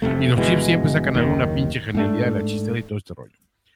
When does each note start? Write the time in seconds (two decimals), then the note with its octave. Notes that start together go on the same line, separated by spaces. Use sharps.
0.02 F1 F2 C3 A3
0.36 G1 B2 E3 G#3
1.14 F#1 D#2 D#3
1.95 G#2 A3 D4